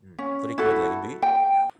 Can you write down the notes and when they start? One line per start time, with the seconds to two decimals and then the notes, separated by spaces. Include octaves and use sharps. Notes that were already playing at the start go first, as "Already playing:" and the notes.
0.19 C#4
0.58 E4 F#4 A4
1.22 G5